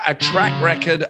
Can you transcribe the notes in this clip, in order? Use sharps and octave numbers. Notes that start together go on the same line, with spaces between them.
D3
F#3
C#3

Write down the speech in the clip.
a track record